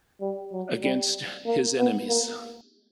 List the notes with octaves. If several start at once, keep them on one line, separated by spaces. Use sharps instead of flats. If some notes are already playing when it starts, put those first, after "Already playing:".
G3
F#3
G3
A#3
B3
A#3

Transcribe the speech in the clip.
against his enemies.